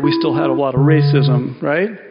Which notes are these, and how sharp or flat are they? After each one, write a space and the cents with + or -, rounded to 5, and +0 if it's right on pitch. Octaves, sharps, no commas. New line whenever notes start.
E4 +10
D3 -45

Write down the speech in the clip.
We still had a lot of racism, right?